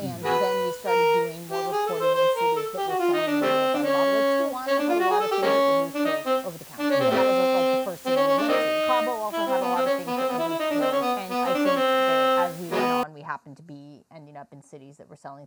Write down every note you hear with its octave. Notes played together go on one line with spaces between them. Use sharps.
F#4 G#4 B4
A#4
G4
G#4
A4
C5
C5
A#4
A4
G4
F#4
F4
D#4
D4
G3 A3 C4
D4
C#4
C#4
D4
F4
F#4
G#4
A4
G4
G#3 A#3 C#4
D4
D#4
C4
D4
C#4
C4
G3 A3 C4
C4
C#4
C#4
D4
A#3 C4 D#4
E4
C4
B3
C4
C#4
B3
C4
B3
E4
E4
D#4
D4
C4
C#4
B3
B3
C4
D4
C#4
C4
F#3 G#3 B3